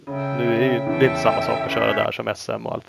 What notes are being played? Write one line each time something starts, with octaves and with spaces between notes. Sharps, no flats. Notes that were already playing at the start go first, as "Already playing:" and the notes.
C#3 A4 E5 G5
C#3
E2 E3 A4 E5 G5
C#4 G4 B4 E5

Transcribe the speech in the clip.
Nu är ju, det är inte samma sak att köra där som SM och allt